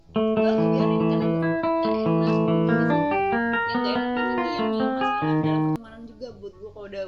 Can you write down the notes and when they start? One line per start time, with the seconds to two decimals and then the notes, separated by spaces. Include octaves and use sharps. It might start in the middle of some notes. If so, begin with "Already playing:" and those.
0.16 A3
0.37 A3
0.58 E3
0.80 A3
1.00 E3
1.22 E3
1.42 E4
1.63 E4
1.85 A3
2.06 E3
2.27 A3
2.48 E3
2.69 A#3
2.90 D4
3.11 G4
3.32 A#3
3.53 A#4
3.75 B3
3.95 B3
4.17 A#4
4.38 F4
4.59 A3
4.80 C4
5.01 G#4
5.22 D#3
5.44 D#3